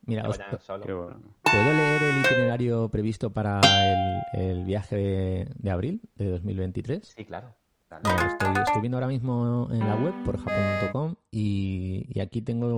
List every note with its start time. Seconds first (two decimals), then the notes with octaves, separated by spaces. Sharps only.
1.46 F#4 A5
2.24 C5
3.63 F5 G5
8.05 D#4 B4 D#5
8.18 G#3 F4
8.40 G#3 D4
8.55 B3
8.67 D4
9.81 G3 B3
10.47 G2 G#4 D#5